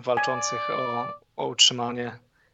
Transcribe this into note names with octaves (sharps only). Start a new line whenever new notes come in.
D5 G#5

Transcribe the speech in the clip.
walczących o, o utrzymanie,